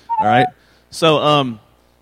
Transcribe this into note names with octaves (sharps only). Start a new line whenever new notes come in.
A#5
A5
F#5